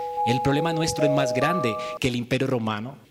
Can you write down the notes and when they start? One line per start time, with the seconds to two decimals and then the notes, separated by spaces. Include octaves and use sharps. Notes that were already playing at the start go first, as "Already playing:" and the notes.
Already playing: B4 G#5
0.17 G#5
0.58 B4
1.00 D#5
1.41 D6